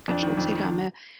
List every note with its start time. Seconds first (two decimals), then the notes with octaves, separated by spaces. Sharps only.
0.08 F2 D4
0.23 D#3
0.37 F2
0.51 D#3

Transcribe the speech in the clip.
kanske också i det här med